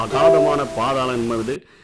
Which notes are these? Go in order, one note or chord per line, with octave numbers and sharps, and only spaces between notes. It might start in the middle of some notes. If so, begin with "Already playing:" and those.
E4 G4 F5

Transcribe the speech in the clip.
அகாதமான பாதாளம் என்பது